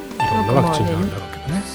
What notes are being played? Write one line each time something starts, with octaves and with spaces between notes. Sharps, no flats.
A5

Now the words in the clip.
いろんなワクチンがあるんだろうけどね。